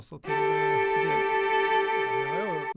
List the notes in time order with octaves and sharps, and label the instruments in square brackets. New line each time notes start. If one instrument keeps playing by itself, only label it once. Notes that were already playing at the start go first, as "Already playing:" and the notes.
[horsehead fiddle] G4 A4